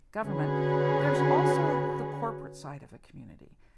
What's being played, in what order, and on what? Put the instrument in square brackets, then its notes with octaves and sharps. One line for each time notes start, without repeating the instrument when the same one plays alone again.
[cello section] D3 C#4 F#4 G#4 B4